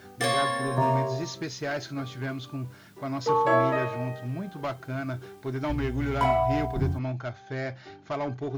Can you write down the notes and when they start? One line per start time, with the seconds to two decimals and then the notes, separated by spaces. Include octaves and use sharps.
0.21 A#3 C4 C#5 A6
0.78 C3 A#5
3.26 A#4 A5 C#6
3.46 E4 C#5
3.72 D#5
5.70 B1
6.21 E5 F#5 B5
6.75 E1 F2 C#3